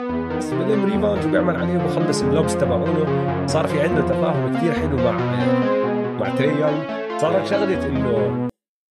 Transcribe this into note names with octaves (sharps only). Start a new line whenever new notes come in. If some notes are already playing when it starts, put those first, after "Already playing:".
Already playing: B3
E2
D#3
C3
G3
E2
D#3
F2
F3
D3
G#3
F2
F3
F#2
F3
C#3
F#2
F#2
F3
E2
F3
C3
A#3
E2
F3
B2
C4
G#3
B2
B2
C4
E3
C#4
A3
F4
E3
C#4
E2
G#3
B2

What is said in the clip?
بس بلم rebounds آه. وبيعمل عليه وبخلص ال lobs تبعونه. صار في عنده تفاهم كتير حلو مع مع تري يونغ. صارت. شغلة إنه.